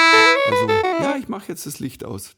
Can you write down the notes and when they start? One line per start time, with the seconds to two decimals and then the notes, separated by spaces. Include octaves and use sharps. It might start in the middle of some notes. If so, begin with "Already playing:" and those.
Already playing: E4
0.13 A4
0.26 B4
0.36 C#5
0.52 B4
0.68 A4
0.83 F#4
0.93 E4
1.02 C#4